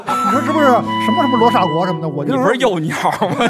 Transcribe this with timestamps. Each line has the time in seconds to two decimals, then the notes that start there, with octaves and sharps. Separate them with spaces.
0.09 B3 E6
0.34 A2
0.47 C#6
0.58 A2 B5
0.69 C#6
0.86 A2 B5
1.11 A2
1.37 E3
1.63 E3
1.89 F#4
2.15 E3